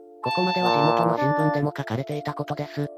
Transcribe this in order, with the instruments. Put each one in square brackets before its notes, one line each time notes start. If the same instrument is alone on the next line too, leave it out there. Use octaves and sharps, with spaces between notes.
[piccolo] A5
[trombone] A#2
[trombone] D4 [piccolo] A6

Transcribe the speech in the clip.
ここまでは地元の新聞でも書かれていたことです。